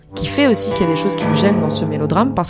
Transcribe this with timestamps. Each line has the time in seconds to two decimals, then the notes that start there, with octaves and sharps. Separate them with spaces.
0.09 G2
0.71 E3
1.21 D2 G#2